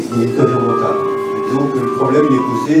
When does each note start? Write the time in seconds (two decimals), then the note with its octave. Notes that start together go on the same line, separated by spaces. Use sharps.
0.12 G4 E6
0.31 D4
0.39 D#6
0.49 G4
0.68 D4 D6
0.86 G4 C#6
1.06 D4 C6
1.24 G4 C#6
1.43 D4
1.62 G4
1.81 F#4 D6
2.00 A4 D6
2.19 A#3 C#6
2.38 C#4 B5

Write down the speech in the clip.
des inégalités environnementales. Que le problème, il est posé